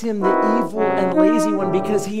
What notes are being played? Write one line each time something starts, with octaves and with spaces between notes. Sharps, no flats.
C4 D#4 E4 F#4 A#4 B4
C3 F#3 G#3 C#4
D#4
A#1 A2 D3 G3 A3 G4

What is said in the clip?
him the evil and lazy one because he